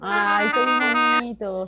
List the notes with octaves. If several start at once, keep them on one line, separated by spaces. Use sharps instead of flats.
F4
D#4
D4
D#4
D#4
D4
D#4